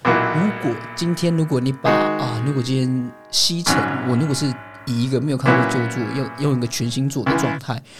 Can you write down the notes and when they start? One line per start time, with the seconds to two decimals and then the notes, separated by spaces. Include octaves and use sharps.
0.05 B1 A#2 F#3 A#3 E4
1.85 D#3 G#3 D#4 F#4
3.66 A#1 G#2 F#3 C#4
5.46 A#2 F#3 C#4 E4 B4
7.26 C#2 C#3 E3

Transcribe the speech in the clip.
如果今天如果你把啊，如果今天西城，我如果是以一个没有看过旧作，用用一个全新作的状态，